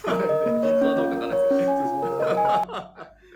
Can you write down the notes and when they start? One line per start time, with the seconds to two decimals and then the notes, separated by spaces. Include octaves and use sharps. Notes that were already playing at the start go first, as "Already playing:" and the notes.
0.11 A#4
0.29 D#5
0.46 A#3
0.63 C#5
0.81 C#4
0.98 F4
1.16 A#4
1.33 C#5
1.51 C#4
1.68 G#5
1.85 F4
2.03 A#4
2.20 D#5
2.37 G#5